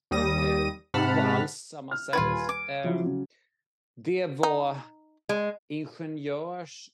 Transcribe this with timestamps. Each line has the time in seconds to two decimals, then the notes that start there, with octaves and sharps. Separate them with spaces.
0.11 D#2 G3 D#6 A#6 D#7
0.94 G#2 C3 F#5 A5 B5 F6
1.91 F6
2.13 D#1 F4 F#4 B4 G#6
2.31 G#5
2.49 D6
2.84 F3 F#3 E4
3.03 C#3 F#3
4.43 D#4
5.29 G#3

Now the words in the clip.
eh, på alls samma sätt. Eh, det var ingenjörs